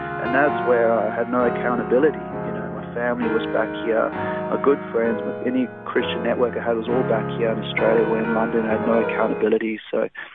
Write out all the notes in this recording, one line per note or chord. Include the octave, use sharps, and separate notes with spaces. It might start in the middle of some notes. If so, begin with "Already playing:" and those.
Already playing: D#2 C#3 G#3 F4 G#4
F4
A#2 F#3
C#2 C#3 F3 G#3 F#4
F2 C#3 F3 G#3
D#2 D#3 G#3 A#4
G#2 D#3 F#3
A#2 G#3 B4
F#2 F3 G#3 B4
C#2 C#3 F3 G#3
D#2 D#3 F#3 B4
A#4
G#2 F3 G#3 G#4
C#5
B4
A#4
G#4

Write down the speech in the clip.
and that's where I had no accountability. You know, my family was back here, my good friends, any Christian network I had was all back here in Australia. Where in London, I had no accountability, so